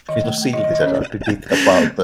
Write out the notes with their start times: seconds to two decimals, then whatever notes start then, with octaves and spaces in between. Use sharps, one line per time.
0.09 D#3 D#5
0.24 A3
0.38 A3
0.53 D#3 D#5
0.64 D#5
0.68 D#3
0.75 D#5
0.82 C#4 C#5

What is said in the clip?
niin on silti se saa pitkä palto.